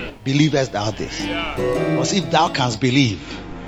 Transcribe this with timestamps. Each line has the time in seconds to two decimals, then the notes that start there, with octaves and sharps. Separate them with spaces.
1.20 D4 G5 A5
1.57 C3 F#4 B4 C#5
1.75 D#3 E3 D#4 F#4 G4 D5
2.22 E3
2.47 C#4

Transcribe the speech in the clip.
Believest thou this? Because if thou canst believe,